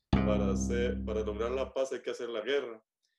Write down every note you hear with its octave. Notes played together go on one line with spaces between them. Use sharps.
C2 G#2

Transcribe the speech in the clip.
para, hacer, para lograr la paz hay que hacer la guerra.